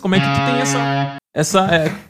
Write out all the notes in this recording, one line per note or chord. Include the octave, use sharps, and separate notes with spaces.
C#3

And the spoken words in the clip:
Como é que tu tem essa. Essa é,